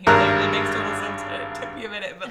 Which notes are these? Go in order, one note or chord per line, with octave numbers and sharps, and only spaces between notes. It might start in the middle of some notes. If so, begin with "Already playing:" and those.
G#1 G2 A#4 A#5 F#6